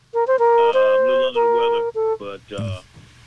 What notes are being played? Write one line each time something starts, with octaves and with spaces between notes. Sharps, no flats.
A#4
C5
A#4
C5
A#4
A4